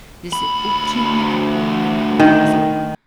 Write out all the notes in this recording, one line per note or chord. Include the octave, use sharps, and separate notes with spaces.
D2 B5
D#3